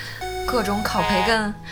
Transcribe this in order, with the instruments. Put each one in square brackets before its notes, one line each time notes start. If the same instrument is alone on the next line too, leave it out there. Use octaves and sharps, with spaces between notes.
[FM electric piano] A1 F#4 [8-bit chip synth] F#5
[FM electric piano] A1
[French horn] G#3 [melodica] G#5 A#5